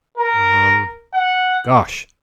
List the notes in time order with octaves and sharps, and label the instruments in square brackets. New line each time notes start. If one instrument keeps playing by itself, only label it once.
[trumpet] A#4
F#5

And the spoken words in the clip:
Um, gosh,